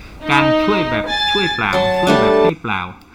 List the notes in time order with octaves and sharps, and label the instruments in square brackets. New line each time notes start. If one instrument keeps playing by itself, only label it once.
[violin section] D#4
G#5 A6
[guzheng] F#3 C6 [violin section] A5
[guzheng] G3 A3 D4